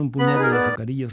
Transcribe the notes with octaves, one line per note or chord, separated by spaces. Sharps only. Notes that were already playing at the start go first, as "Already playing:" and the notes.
B3 B5
A#5
D#4 G#4 A#4 B4
B3 D5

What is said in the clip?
un puñado de azucarillos